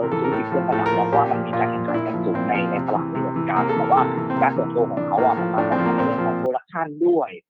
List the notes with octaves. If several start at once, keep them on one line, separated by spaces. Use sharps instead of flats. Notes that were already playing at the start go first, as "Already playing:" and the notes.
Already playing: C3 E3 A#4
E3 A4
A#4
A2 A4
F3
A2 A4
A#4
F3
A#2 G4
F3
A#2 F4
F3
D4
A#2 E4
F3
A#2 C4
F3
C3
E3
C3
E3
C3 A#3
A4
E3
A#4
C3 A4
E3
C4
C3 A#3
E3
C3
E3 D4
A2 A#3
F3
A2 D4
C4
F3
A#3
A#2 C4
F3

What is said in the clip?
ธุรกิจเครื่องประดับเพราะว่ามันมีการแข่งขันกันสูงในในตลาดนี้เหมือนกัน แต่ว่า การเติบโตของเขาอะมันมาจากในเรื่องของ production ด้วย